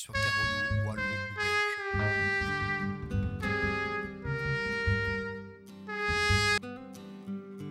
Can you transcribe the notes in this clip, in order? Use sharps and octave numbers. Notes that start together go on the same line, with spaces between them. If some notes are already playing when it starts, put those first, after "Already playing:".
G#2 C#5
A#2
G#2
G2 C5
G#4
G4
G2
G#2
G2
G2
G2
G2
A#2
G2
F2
G#2 G#4
G2
G#2
D#3
C#3 A#4
C3
G#2
G2
G2
G#4
F2
G2